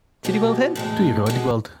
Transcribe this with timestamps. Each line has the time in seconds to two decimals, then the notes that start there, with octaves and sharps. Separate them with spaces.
0.25 B2 G#3 G4
0.75 A2 E3 G#3
1.26 G#3 G4
1.30 B2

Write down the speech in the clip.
Ti wedi gweld hyn? Dwi roi wedi gweld.